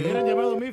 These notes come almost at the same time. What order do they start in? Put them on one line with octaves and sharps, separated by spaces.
B4 G4 F5